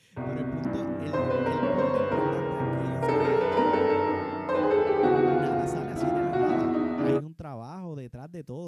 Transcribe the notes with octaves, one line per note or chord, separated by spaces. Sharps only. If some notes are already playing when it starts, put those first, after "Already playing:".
C2 B2
G2 E3
C2 B2 C5
B4
A#4
G2 D3 C#5
C5
B4
D#2 C#3 E3 A#4
C2 C3 E3
A#4
F#2 D#3 A4
A4
A#4
B4
B4
G2 D#3 A#4
A4
A4
F#2 D#3
C5
D#2 D#3 B4
G#4
A4
G4
G4
E2 C#3 E3 F#4
F#4
F4
F4
C#2 B2
E4
D#2 D3 F4
F4
F#4
D#4
E2 B2 E4
D#4
C#3 E3 D4